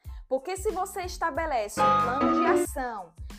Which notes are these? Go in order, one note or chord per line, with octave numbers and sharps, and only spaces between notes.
G1 C5 G#5 D#6
B3 C#4 E4
D4 F4 F#4